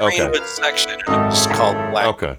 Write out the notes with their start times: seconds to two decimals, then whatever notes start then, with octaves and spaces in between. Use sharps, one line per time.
0.13 F4 D#5
0.35 F#2 B4 F5
0.57 D3 B3 E4
1.07 G#1 F#2 D#4 E4 A4 D#5 E5
1.32 G#2 C#3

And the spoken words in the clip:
the okay. Greenwood section, and it was called Black Okay.